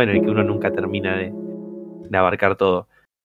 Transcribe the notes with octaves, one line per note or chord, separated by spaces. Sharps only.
F3 G#3 E4 C#5